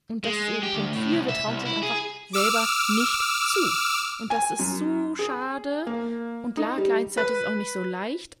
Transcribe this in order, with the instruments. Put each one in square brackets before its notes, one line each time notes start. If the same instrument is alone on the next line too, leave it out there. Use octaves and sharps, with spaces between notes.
[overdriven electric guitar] G#3
G4
D2
A2
C2
E5
C2
E4
G#4
[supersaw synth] D6 E6 F6
[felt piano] G#5
F#2
G#4
A#3
D#4
G3
[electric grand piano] B4